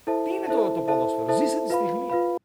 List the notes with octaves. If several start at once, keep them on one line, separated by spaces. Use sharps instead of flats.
E4 A4 C5 E5 A5
E4 A4 C5 E5 A5
E4 A4 C5 E5 A5
E4 A4 C5 E5 A5
F4 B4 F5 B5
F4 B4 F5 B5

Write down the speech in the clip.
Τι είναι το, το ποδόσφαιρο, ζήσε τη στιγμή.